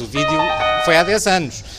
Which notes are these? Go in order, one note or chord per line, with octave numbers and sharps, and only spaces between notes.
D#5
A#5
A5
G5
D#5 F#5